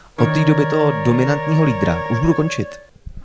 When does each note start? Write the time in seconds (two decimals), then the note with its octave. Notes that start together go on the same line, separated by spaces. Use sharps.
0.18 D#3 A#4 C#5 D5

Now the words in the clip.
od té doby toho dominantního lídra. Už budu končit.